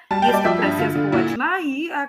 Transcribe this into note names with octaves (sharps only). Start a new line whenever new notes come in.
G3 A5
G5
G3
D5
F3 E5
G2
D3 F4
D3
A#2 E4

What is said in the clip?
jest ta presja społeczna, i